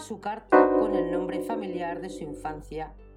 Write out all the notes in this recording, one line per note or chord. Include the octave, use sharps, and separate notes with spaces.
D4 D#4 F#4 B4 C5